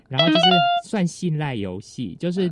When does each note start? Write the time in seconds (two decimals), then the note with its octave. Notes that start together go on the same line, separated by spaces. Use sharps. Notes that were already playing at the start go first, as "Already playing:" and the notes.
0.19 E5
0.27 D#4
0.35 E5
0.43 F#5
0.51 F5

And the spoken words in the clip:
然后就是算信赖游戏，就是嗯。